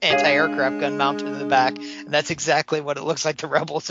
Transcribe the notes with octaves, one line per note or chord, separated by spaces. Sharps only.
G#3 D4 G4 G#4 C#5 F5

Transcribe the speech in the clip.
anti-aircraft gun mounted to the back, and that's exactly what it looks like the rebels